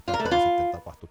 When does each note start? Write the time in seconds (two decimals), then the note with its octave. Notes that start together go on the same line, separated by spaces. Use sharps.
0.08 F4
0.14 A#4
0.19 A3
0.25 B4
0.31 F4